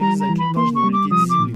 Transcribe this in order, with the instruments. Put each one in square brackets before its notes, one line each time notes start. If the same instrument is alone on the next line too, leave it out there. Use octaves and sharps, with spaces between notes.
[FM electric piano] G3 [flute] A#5
[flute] A#5
[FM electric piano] E3
[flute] B5
[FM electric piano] A#3 [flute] C6
[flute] C#6
[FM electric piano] G3
[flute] D6
[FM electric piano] F3 [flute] D#6
[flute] D6
[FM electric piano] A#2